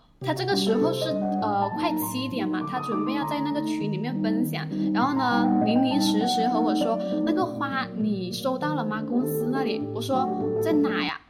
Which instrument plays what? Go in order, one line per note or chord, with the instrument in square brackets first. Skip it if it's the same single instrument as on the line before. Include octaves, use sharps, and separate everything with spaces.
[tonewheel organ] C3 [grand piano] G4
[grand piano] F#4
[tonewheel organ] G3 D4 [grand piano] G4
[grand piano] A4
[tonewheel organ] C3 [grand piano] C5
[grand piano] D#5
[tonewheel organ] G3 D4
[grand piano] F#5
[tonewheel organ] A2
[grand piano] A5
[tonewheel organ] F#3 A#3 D#4
[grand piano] A#5
[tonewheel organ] A2 [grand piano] C6
[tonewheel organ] F#3 A#3 D#4
[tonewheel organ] D3 [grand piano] D6
[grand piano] D#6
[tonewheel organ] A3 D#4 [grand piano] D6
[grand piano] C6
[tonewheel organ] D3 [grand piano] A#5
[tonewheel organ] A3 D#4
D#3
G3 C4 D#4
D#3
G3 C4 D#4
[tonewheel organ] A#2 [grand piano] C6
[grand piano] A#5
[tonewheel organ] G3 C4 D#4 [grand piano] G5
[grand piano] G5
F#5
[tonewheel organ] A#2 [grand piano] D#5
[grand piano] G5
[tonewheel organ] G3 C4 D#4 [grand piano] A5
[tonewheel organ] F#3 [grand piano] F#5
[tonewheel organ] A3 C4 D#4
[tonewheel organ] F#3 [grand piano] D5
[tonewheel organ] A3 C4 D#4
A#2
F#3 A#3
A#2
F#3 A#3
[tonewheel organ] D#3 [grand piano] C5
[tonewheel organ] A3 D4
[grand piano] G4
[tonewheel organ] D#3 [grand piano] A4
[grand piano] G4
[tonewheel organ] A3 D4 [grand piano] A4
[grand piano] G4
[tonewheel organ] A2
[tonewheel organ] F#3 A3 D4 [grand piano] F#4
[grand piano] G4
[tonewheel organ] A2 [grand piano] A4
[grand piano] A4
[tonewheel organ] F#3 A3 D4 [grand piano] A4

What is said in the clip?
他这个时候是呃快七点嘛，他准备要在那个群里面分享。然后呢，零零实时和我说那个花你收到了吗？公司那里？我说在哪呀？